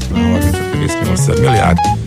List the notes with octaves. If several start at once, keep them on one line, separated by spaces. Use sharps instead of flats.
A#3
D4
F#4
D3
E4
F#3
C#3
A#4
G5
F3
G#5